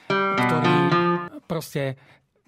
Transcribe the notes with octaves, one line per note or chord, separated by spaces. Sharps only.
G3
B2
F3
F3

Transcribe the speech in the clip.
ktorí proste